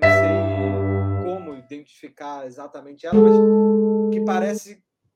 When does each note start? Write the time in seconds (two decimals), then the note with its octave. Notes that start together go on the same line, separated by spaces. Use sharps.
0.02 G2 E5 B6
3.13 G#3 A4